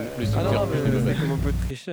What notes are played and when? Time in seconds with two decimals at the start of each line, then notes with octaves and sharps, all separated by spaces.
0.23 A1 G#2
0.73 C#3
0.85 G#1 C3 A3 B3
1.18 D#3
1.38 A#1 F#2